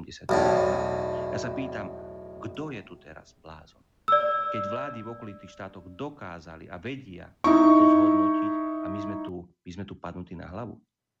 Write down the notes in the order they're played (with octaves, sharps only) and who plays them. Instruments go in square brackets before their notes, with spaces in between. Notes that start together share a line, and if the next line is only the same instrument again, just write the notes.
[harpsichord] B1 E2 A2
[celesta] D5 E6
[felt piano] D#4 E4 C#6